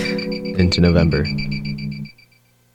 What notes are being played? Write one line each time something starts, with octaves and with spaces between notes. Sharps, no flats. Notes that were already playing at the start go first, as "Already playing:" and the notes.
Already playing: F3 G#3 C#4 F#4 B4
D2 D3 G#3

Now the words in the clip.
into November.